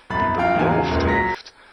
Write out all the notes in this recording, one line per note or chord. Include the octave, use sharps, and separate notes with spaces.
C2 F#2 B2 B5 A6
A#1 F4 F5 G5 F6
E2 G#2 G#3 A#3 F#4 G#5
C#3 F#3
F#1 C#2 A#2 G#3
F#3 A#6 B6